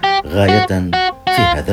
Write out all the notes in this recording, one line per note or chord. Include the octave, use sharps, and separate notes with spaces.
G4
F#4
F#4
F#4
F4